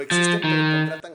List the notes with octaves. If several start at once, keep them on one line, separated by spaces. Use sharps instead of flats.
F3
D#3